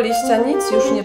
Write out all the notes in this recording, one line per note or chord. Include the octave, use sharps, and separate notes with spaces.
F5
C4
A#4
G4
C5
C#4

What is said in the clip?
liścia nic już nie